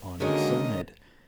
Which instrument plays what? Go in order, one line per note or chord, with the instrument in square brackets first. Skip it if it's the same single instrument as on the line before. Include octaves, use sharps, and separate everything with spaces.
[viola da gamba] D3 D#5 [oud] D#3 G#3 C#4 [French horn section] A#3 F#4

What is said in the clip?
on its side.